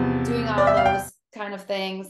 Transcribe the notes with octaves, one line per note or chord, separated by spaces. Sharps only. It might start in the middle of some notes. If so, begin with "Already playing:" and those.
Already playing: E2 C3 F3 B3
D5
E5
F5
G5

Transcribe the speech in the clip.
doing all those kind of things.